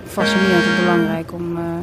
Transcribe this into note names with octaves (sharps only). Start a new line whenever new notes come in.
G#3 A#3 C#4 A#4 G6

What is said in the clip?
fascinerend en belangrijk om